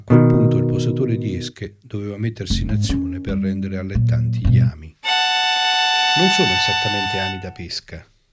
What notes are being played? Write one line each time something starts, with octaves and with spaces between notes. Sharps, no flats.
B2 D#3
F1
G#2
D#3 C#4
G3
A#2 F#3
G2 B2
F#5 A5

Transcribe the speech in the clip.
quel punto il posatore di esche doveva mettersi in azione per rendere allettanti gli ami. Non sono esattamente ami da pesca.